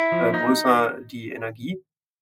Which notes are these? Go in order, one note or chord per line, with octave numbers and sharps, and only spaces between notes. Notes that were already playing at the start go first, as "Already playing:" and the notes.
Already playing: E4
F3
A#3 D#4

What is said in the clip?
äh, größer die Energie